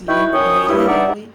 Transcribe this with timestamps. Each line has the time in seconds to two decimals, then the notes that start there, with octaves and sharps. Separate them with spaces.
0.08 D#4 E4 F#4 B4 G5 C#6
0.33 F#2 C#4 C#5 G5 C#6 D#6
0.68 G2 G3 E4
0.88 E2 D4 D#4 D5 E5 F#5